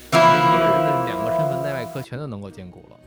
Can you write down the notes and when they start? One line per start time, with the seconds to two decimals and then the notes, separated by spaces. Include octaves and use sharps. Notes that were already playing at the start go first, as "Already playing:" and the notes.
0.12 E3 F3 A#3 E4